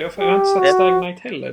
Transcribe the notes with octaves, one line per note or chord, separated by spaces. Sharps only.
G4
F#4